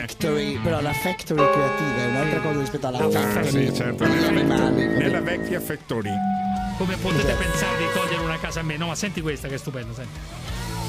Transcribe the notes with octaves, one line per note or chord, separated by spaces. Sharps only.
G#3
A2
C#3
A4
A4
G#3 G4 C5 C#5
G#2 A#4
F#1 C#3
A1 F2 E4 G#6
A#6
A1
G3 F#5
B4 C#5